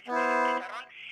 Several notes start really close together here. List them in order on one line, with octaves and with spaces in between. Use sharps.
B3 E4 C5